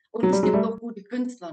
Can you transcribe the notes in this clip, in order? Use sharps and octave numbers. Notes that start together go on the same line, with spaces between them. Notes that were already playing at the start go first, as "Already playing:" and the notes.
F#3
G3
F#3 G#3
G3 A3